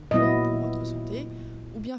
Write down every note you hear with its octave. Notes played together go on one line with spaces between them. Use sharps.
A#2 F#3 B3 E4 D#5